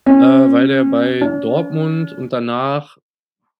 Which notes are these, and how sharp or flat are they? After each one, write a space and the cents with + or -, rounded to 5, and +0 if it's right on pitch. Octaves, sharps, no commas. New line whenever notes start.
C#4 -30
C#4 +45